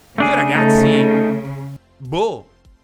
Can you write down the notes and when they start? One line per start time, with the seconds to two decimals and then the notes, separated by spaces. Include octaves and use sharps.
0.18 C#3 A3 D4 G#4
0.55 A3 D#4 A4